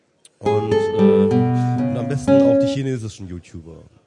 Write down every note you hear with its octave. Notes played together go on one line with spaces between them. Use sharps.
G#4
A4
G3
B2
C#3
C#4